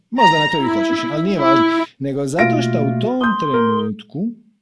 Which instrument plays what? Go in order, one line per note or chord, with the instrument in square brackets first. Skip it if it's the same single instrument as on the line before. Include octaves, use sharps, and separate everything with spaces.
[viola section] A#5
E4
E4
[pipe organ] B2 A3 A#3 [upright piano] F4 A#6 D7
[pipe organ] C6 [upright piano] D#6 G6
[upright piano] A#4